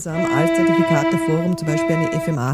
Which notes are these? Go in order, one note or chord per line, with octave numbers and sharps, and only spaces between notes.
E4
E4